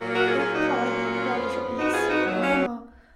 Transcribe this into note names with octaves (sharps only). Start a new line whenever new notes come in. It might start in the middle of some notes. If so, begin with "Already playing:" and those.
Already playing: A#2 F#3 A#3
F#4 A#4
F4 G#4
A#2 F#3 A#3 F4 G#4
D#4 F#4
C#4 F4
F2 F3 B3
D#4 F#4
F4 G#4
D#4 F#4
D#2 D#3 F#3
C#4 F4